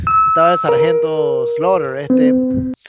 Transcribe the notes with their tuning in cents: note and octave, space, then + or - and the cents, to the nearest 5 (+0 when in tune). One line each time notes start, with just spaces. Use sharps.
E6 -25
A#4 +20
C4 -40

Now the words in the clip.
Estaba el sargento Slaughter, este.